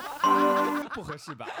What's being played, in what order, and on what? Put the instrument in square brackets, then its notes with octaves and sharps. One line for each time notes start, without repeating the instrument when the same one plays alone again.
[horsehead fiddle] G3 B3 [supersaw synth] D4 [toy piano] C6